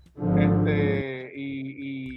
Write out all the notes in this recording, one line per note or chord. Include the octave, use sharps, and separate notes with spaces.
G#1 G#2 D3 F3